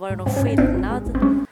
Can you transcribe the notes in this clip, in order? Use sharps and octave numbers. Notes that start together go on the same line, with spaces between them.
G#2
G#2 C4
C#4
G#2
C#4
G#1 C4 D4
G#1
G#3
A1
C4
G#3 C#4